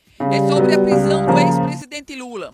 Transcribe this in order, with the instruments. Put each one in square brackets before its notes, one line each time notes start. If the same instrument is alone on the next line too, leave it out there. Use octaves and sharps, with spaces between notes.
[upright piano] C#3 [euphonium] G3
[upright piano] F#3 B3
C#2
C#3 F3 A#3